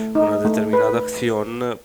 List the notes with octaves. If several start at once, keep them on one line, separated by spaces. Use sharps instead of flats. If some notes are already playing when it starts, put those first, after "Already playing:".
Already playing: A3
D#4
A3
B4